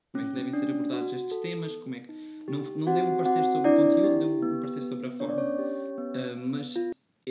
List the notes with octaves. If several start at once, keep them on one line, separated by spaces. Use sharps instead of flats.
C#4
D4
F#4
A4
B3
D#4
G4
C4 F#4 F#5
C4 F#4 F#5
D4 E4 D5
G4
B3
B3
D4 C#5
D5
C#4 C#5
G4
B3
B3
F4